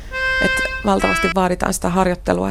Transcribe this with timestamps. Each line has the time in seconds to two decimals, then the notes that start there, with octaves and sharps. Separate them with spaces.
0.13 C5
1.00 E4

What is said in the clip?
että valtavasti vaaditaan sitä harjoittelua.